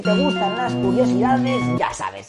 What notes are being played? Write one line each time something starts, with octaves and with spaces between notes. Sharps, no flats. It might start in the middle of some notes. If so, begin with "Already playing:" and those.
F#3 F6
F4
B2
B2
B2
C#6
B2